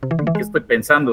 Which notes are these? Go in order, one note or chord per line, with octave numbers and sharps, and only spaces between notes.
C3
E3
D3
E3
G#3